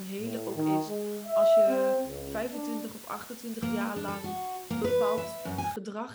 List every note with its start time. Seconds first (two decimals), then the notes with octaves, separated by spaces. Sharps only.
0.20 A2
0.56 D#3
0.87 G#3
1.26 E5
1.68 C4
2.07 C#2
2.53 D4
3.62 A#3
3.96 D4
4.08 A4
4.24 F#4
4.71 A#3
4.84 B4
5.17 E5
5.45 F#2
5.58 G#5